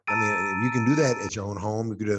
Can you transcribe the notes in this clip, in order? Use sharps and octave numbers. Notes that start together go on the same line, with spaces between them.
A5 A#5 E6 A6 D7 D#7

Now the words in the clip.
I mean, if you can do that at your own home, you could do it